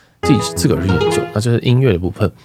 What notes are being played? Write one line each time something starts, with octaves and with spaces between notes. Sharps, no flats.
F2 G#4
E3
F2
C3 E3
G#2 A#4
G#4
E3
F4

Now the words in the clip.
自己自个儿去研究。那这是音乐的部分。